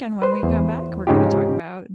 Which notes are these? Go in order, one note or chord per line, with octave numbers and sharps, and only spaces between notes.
B4 C5
E2
G#2 C#3 C#4 D#4 F4 G4